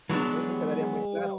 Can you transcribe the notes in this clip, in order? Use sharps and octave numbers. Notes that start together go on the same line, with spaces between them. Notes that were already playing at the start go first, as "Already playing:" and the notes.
E3 F#3 G#3 B3 D4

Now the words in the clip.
Eso quedaría muy claro.